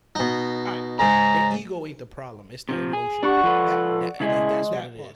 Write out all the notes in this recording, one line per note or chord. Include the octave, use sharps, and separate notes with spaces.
B2 D#4
G#2 C#3 A#5
C3 E3 F3
G#4
D4 G4 D5 F#5 C#6
F3 F4 A4 B4
C#3 G#3 E4 G#4